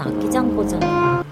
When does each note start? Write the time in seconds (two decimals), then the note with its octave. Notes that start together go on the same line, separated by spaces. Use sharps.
0.05 D#2 G#2
0.56 F#1
0.81 F4
1.03 C3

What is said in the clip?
아끼잔 거잖아요.